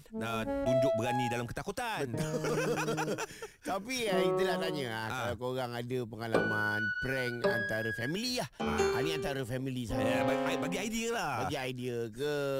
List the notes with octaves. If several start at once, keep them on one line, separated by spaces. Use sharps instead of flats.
A3
A3
C#4
E5
G#5
D#3
F#3
A1 D6 F#6
G3 G#6
D2
G4
C#3 C4